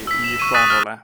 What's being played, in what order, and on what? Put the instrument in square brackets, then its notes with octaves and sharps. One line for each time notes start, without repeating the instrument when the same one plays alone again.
[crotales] E6 B6
E7
C#6 D#7
D#6 F#6 A6 B6 D#7
F6 A6